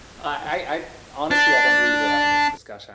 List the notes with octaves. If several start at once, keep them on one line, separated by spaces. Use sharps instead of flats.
D4